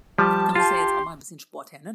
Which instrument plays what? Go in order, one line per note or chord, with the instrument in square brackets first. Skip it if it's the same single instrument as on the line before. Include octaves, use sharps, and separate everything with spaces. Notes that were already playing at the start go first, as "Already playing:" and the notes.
[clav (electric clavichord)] F3 G3 [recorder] G4 [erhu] A5
[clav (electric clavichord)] F4 [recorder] G4 [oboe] C6